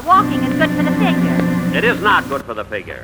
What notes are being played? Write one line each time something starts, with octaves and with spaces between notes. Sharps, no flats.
B2 F3 F#3 C4 D4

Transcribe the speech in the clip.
Walking is good for the figure. It is not good for the figure.